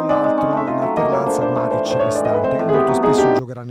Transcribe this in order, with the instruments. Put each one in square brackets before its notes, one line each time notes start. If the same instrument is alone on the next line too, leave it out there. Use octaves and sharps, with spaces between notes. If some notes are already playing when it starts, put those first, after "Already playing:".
Already playing: [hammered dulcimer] C4 D#4
[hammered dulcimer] G#3 [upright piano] D5
[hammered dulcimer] G#3
C#4
[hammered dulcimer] A3 [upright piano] E5
[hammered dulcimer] F4 [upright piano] D#5
[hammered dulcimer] F#3 [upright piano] E5
[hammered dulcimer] A#3 [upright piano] D#5
[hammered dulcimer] G3 [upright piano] C#5
[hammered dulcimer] D3 [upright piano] C5
[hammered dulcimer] D3 [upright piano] C5
[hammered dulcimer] A3 [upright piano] C5
[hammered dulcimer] E3 [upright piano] C5
[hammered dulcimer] A2
[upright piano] C5
[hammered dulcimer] A2 [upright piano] C#5
[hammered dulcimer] G#3 [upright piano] D5
[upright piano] D#5
[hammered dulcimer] E3
[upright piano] B4
[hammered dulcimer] C4 [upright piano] C5
[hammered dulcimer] A2
[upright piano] G#4
[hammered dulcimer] B3 [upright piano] G4
[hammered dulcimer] F#3
[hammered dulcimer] D#4 [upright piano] G#4
[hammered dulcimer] D3 [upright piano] G4